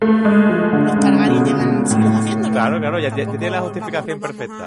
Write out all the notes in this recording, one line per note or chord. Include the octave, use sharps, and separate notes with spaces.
A3
G#3
F3
D3
C#3
B2
B2
A2